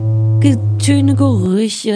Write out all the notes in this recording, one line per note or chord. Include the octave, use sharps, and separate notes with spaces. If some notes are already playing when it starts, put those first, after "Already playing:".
Already playing: A2
G#2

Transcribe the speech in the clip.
ge schöne Gerüche.